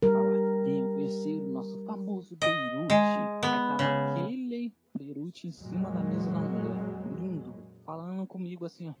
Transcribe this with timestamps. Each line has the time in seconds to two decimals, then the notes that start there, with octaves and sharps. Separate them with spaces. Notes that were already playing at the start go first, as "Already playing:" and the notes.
0.03 G3 A#4
2.42 D#5
2.90 G#3
3.43 B3
3.79 C#3
5.58 F2 A#2 F#3 G#3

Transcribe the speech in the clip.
Fala, venham conhecer o nosso famoso Beirute. Aí tava aquele Beirute em cima da mesa da mulher. Lindo. Falando comigo assim, ó.